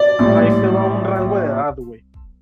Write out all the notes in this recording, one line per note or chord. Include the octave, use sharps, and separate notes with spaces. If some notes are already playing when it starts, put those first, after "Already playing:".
Already playing: D5
A#1 A2 G3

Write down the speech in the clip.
ahí te va un rango de edad, güey.